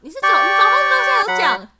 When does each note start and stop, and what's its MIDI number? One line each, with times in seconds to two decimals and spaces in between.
0.23 1.22 67
0.23 1.22 74
0.23 1.22 79
0.23 1.22 85
1.28 1.55 54
1.28 1.55 78
1.28 1.55 83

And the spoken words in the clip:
你是找你找房子到现在有讲？